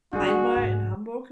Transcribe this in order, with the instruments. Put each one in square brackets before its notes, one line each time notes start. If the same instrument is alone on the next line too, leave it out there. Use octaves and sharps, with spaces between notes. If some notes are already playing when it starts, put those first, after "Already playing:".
[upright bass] G3 F4 [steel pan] D4 G#4 [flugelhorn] F#4
[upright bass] G#2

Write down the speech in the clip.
einmal in Hamburg